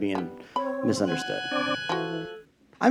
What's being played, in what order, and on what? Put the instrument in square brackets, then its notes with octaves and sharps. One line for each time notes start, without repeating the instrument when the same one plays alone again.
[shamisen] G3 B3
[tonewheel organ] C4 [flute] C#5 [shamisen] B5
[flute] F#5 [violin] G#5 F#6
[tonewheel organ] C4 D4 D5
[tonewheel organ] E3 [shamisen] F3 F#4 [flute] A4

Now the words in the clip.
being misunderstood. I